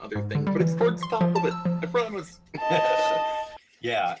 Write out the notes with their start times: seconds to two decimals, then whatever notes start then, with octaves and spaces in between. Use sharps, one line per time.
0.15 G#2
0.35 D3
0.47 G3
0.60 E3
0.81 F3
1.03 C6
1.21 F3
1.35 A5
1.51 E6
1.65 F3
2.58 D#5 A5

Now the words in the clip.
other things, but it's towards the top of it. I promise. yeah,